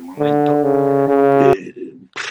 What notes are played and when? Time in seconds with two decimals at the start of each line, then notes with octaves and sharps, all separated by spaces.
0.18 D3
0.63 C#3
1.08 C#3